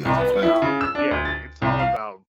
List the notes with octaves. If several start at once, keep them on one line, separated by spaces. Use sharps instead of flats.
C2
B3
E4
C#3
E6
D4
D2
A6
C2
F5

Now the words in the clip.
it's all about yeah dude it's all about